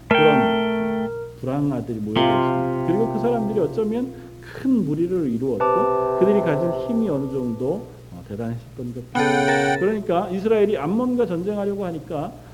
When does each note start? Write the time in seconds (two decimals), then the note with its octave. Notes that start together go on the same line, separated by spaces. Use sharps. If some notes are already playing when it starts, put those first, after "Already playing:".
0.11 A3 A#4 G5
2.17 C3 F4
5.60 C3 B4 A5 D6
9.15 C#3 B3 A4 F#5 G5
9.48 A#4 A6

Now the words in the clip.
그런 어, 불황아들이 모여들었습니다. 그리고 그 사람들이 어쩌면 큰 무리를 이루었고 그들이 가진 힘이 어느 정도 어, 대단했던 것 같아요. 그러니까 이스라엘이 암몬과 전쟁하려고 하니까